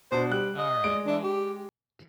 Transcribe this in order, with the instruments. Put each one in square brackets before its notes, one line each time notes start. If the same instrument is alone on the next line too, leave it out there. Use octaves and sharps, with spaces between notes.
[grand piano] B2 D4 [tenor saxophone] C5
[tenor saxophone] G3 [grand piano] F#6
[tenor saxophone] D#5
[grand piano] G#3 D5 D7
[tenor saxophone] D4
G4